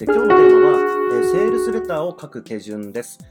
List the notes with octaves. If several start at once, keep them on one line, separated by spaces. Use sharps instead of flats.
D4 G#4 F6
F#4